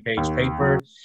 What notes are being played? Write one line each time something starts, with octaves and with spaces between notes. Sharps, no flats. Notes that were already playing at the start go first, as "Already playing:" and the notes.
D#2
F#3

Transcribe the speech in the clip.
page paper